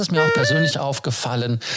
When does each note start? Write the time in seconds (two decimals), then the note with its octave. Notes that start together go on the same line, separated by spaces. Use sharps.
0.16 A#4
0.44 D5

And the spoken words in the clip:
ist mir auch persönlich aufgefallen,